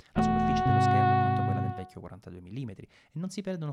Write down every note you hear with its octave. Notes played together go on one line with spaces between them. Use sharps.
E1 E2 A3 F#4
G#2 C3